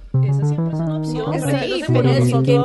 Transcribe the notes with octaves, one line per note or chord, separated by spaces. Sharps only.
C3
C#3
D3
E3
D#3
E3
D#3
D3
D#3
C#3
B2
C3
B2
C3
C#3